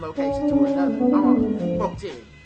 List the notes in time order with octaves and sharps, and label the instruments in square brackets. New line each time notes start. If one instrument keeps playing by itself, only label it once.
[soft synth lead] C#4
C#4
D4
C#4
C#4
C#4
A3
B3
D4
B3
A3
G#3
F3